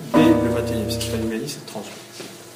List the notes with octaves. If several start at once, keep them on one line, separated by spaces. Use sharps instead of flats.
D#2 A2 A#3 B3 D#4 A#4 D5